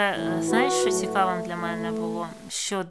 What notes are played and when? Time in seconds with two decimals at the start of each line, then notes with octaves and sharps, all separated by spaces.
0.14 A2 E3
0.49 F#4 B4
0.84 A2 F#3 A3
1.54 A2 E3 A3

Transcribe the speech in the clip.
е, знаєш, що цікавим для мене було? Що